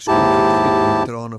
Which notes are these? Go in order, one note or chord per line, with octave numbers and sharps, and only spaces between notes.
D#2 G#2 E4 G4 A5